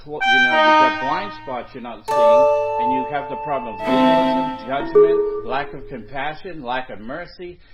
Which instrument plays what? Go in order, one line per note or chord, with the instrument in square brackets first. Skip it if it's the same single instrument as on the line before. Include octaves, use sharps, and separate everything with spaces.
[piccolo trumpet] G5
D#4
[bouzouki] A4 D5 [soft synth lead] A5
[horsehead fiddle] C4 E5
[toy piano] E4
G#4